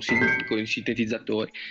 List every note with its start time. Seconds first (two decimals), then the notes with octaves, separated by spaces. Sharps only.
0.09 B6
0.15 C7
0.21 G6
0.28 C#7